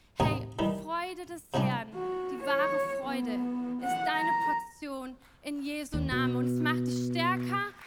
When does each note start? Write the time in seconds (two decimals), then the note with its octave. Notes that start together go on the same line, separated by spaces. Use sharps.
0.20 A1 D#2 C4 G#4 A#5 D#6
0.59 D#3 E3 G3
1.54 C3 F3 G3 D4
1.95 F#4
2.44 C#5
3.05 B3
3.82 F#5
4.16 A#5
5.94 D#2
6.12 B2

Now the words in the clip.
Hey, Freude des Herrn, die wahre Freude ist deine Portion in Jesu Name. Und es macht dich stärker